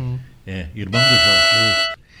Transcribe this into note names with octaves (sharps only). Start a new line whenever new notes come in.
E5 F#6